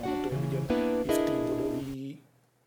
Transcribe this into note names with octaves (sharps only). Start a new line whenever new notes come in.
D4 F#4 F#5
C#3 E3
A#3 B3 D4 E4 B4
D4 E4 G#4 A#4 D#5